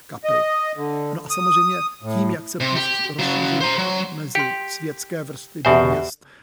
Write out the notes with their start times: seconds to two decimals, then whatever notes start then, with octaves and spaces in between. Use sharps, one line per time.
0.24 D#5
0.77 D3
1.30 D#6
2.03 A2
2.60 C3
2.76 G4
3.19 C#3 F#3
3.61 C5 A#5
3.78 F#3
4.35 G4 G5 C6
5.65 E2 B2 G4 C5 E5 G#5